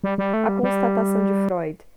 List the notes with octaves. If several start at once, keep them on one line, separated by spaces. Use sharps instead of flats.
G3
G3
A3
G3
G3